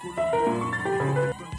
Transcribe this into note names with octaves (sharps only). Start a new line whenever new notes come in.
E5
A#4
A#2
C#6
A6
G4
C#3
B4